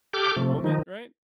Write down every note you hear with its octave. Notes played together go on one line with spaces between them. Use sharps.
G4 A4 D6 F6 G6
C3 F3 A3
D#3 F3 D#4